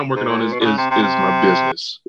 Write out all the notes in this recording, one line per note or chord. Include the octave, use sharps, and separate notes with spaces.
G#2
A2
A#2
B2
D3
C#3
C3
C3
C3